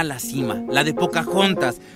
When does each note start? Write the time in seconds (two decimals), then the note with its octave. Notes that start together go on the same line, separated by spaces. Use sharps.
0.23 A#3
0.38 F4 G#4 C5
0.53 A#3
0.68 F4 G#4 C5
0.82 A#3
0.97 F4 G#4 C5
1.12 A#3
1.27 F4 G#4 C5
1.42 G#3
1.56 F4 C5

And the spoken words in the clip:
a la cima, la de Pocahontas.